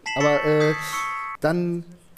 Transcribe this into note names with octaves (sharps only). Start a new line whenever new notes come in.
A5 B6 C7 E7 F#7
C#6 E6 A6 B6 C#7
D#6 G6 G#6 B6 C7
C#6 E6 C#7